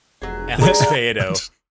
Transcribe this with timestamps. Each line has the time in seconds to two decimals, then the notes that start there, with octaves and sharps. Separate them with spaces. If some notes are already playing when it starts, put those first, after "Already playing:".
0.22 F1 F#3 G#4
0.61 G3 B3 D4 G#4 D5 A#5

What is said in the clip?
Alex Faedo,